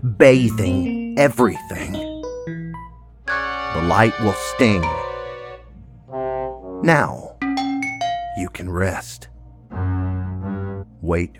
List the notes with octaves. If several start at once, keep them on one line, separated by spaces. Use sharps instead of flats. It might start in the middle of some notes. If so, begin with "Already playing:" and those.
F#3
A2
C4
A#3
F#4
A5
B6
D#4
B4
E3
B5
C#4 G#4 D5 F#5 G5 C#6 F#6 G#6
C5
F#4 B4 C#5 A#5 B5 D7
C3
F#2
C#4
G5
C#7
F5
F#2
G2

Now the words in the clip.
bathing everything. The light will sting now, you can rest. Wait